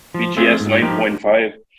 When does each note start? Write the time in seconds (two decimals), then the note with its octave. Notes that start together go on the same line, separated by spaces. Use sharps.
0.14 F3
0.37 A3 C4 F4 G#4
0.60 G#2
0.82 F3 A#3 D#4 G4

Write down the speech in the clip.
BGS 9.5.